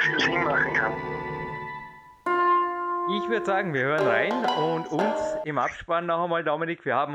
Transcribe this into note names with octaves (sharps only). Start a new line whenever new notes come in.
D2 D#3 A5 B5
B1 E2 C4
F4
G3 G#3
F3
B3 B5
D#3 A#3 D4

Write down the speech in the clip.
viel Sinn machen kann. Ich würde sagen, wir hören rein und uns im Abspann noch einmal, Dominik, wir haben